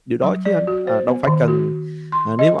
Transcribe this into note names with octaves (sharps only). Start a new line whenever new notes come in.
F#3
D5
F#4
C5
B3
D#3
F#4
C6
D#5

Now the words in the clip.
điều đó chứ anh. À, đâu phải cần à, nếu mà